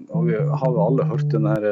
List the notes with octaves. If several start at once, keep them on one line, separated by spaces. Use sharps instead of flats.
E3
D3
D#3
E3
D#3
D#3
D3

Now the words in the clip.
og Vi har jo alle hørt denne